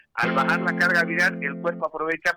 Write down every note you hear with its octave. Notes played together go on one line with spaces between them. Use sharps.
F3 A3 C4